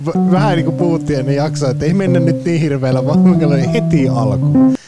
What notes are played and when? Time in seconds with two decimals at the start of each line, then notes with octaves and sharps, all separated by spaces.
0.15 F#3
0.37 D3
0.58 C3
0.79 D3
2.07 C3
2.92 C3
3.14 F#3
3.35 E3
3.62 F#3
3.67 E3
3.99 C3
4.21 C3
4.42 D3
4.55 C4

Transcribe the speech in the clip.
Vähän niin kuin puhuttiin ennen jaksoa, että ei mennä nyt niin hirveällä, vaan heti alkuun.